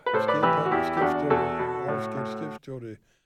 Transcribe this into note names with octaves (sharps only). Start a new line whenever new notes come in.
B4
A2 A4 C5
B4 D5
E3 G4 B4
F#4
E2 E4 G4
G4
E2 D4 F#4
E2 F#4 A4
B2
A2
A2